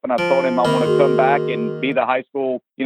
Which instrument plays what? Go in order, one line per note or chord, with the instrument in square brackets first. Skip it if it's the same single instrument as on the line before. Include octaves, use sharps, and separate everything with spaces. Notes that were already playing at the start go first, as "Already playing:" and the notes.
[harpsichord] F3 [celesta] D7
[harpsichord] D#3 A#3 [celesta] B5
[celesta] F#4 G#4 C6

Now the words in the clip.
And I told him I want to come back and be the high school, you